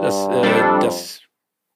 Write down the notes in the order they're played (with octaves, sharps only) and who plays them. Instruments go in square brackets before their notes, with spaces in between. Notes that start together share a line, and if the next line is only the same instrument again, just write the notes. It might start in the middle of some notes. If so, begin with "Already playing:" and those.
Already playing: [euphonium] G2
[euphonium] F2 [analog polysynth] G3 D4 A4